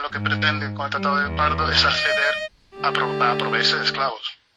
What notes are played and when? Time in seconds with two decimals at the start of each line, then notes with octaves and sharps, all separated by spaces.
0.12 G#2
0.95 G3
1.26 E2
1.94 D#5
2.76 D3 A3 G4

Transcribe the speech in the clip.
lo que pretende con el Tratado del Pardo es acceder a, pro- a proveerse de esclavos.